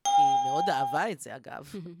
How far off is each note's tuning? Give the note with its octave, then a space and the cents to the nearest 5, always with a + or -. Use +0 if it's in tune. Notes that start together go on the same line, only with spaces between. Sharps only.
G5 +45